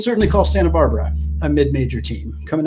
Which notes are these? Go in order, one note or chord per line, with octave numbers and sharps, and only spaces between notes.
D2 E3